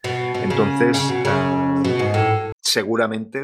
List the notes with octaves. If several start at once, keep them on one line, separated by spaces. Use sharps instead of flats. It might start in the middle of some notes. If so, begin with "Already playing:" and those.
B2
B2
C#3
C#3
B2
C#3
B2
G#2
A2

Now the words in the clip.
Entonces, ah, seguramente,